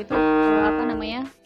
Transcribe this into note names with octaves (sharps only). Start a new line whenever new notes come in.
D#3